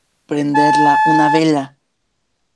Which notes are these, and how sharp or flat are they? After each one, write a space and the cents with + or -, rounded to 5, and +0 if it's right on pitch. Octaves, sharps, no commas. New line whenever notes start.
A5 -30